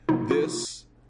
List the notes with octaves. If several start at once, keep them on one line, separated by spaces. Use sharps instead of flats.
C3 F3 A#3 D#4
F4